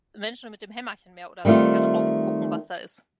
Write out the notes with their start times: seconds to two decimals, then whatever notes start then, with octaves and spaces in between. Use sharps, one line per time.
1.45 D#3 G3 A3 C4 F4